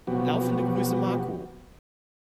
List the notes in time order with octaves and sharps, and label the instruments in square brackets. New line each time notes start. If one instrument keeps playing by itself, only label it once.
[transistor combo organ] B2 F3 F#3 B3 F#4 G4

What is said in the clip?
Laufende Grüße Marco.